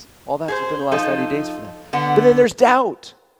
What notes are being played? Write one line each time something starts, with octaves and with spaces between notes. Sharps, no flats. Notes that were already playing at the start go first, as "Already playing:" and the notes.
G#4 A4 C5
F3 D#4 A4
D3 B3 F#5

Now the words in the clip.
All that's within the last 90 days for them. But then there's doubt.